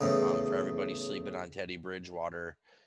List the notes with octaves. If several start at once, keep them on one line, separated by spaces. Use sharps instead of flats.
E2 A2 C#3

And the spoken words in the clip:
Um, for everybody sleeping on Teddy Bridgewater,